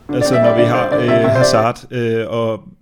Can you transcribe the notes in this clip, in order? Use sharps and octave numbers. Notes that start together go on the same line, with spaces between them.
D3
D5
C4
E5
G3 D5
D3 D5
G3 C5
D3 D5
C3 E5
C3 E5
C5
D5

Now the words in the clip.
Altså, når vi har øh, Hazard øh, og